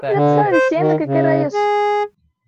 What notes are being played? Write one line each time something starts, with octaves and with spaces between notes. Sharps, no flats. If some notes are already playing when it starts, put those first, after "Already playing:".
D3
C5
D#3
C#3
G#4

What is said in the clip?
pero yo te estaba diciendo que qué rayos.